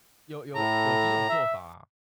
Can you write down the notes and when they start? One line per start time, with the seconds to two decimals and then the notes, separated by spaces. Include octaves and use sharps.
0.55 A2 A4 A#5
1.29 E5